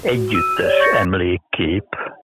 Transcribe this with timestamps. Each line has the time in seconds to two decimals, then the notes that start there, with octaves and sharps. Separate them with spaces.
0.12 F#4
0.35 E6 D#7
0.62 G4 C#5 D5
0.80 C#6 G6 A6 A#6 C#7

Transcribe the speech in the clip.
együttes emlékkép,